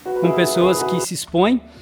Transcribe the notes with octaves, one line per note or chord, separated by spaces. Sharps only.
F#4 B4
B4
E4 G#4
B4
E4 G#4
F#4 B4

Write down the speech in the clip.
com pessoas que se expõem